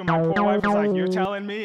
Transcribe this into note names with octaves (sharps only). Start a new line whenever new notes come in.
E3
G#3
G#3
F#3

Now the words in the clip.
And my poor wife was like, you're telling me?